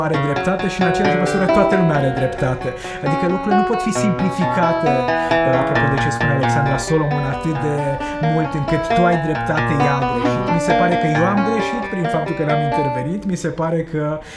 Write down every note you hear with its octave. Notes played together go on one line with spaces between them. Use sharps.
C#3
F#3
F#3
F#3
D3
G4
E4
F#3
A#3
F#3
F#3
F#3
F#3
C#4
C#4
F#4
F#4
B2
C#4
B2
E4
B3
E3
E3
C#3
A#2
A#2
A#2
A#2
G3
G3
B3
B3
A#2
D4
D4
A#3
C#4
E4
A#3
E3
A#2
A#2
B3
B3
B2
D4
A#3
A#3
A#2
C#4
G3
G3
A#3
G3
A#3
D4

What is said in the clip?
are dreptate și în aceeași măsură toată lumea are dreptate. Adică lucrurile nu pot fi simplificate, uh, apropo de ce spune Alexandra Solomon, atât de mult încât tu ai dreptate, ea a greșit. Uh-huh. Mi se pare că eu am greșit prin faptul că n-am intervenit, mi se pare că